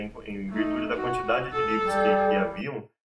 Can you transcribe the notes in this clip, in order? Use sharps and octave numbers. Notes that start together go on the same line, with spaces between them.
A3 D#4
F#4
A4
G3